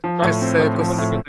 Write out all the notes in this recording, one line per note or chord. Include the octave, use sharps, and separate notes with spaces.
F3
A2
C4
A2
F3
A2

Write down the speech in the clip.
tuhat kaks, kaks tuhat kolmteist,